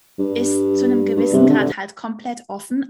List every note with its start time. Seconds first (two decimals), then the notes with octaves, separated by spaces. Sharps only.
0.19 G2
1.17 G2
1.34 C3
1.50 D3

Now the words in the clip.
ist zu einem gewissen Grad halt komplett offen.